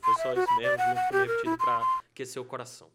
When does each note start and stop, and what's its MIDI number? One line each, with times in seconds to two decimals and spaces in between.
0.04 0.18 84
0.18 0.34 76
0.35 0.44 66
0.47 0.57 83
0.63 0.75 74
0.78 0.95 78
0.95 1.09 78
1.12 1.26 67
1.27 1.42 70
1.45 1.54 64
1.60 1.80 84
1.80 1.92 84